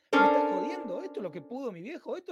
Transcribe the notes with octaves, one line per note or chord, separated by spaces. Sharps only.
C#4 D4 A4 A#4 C5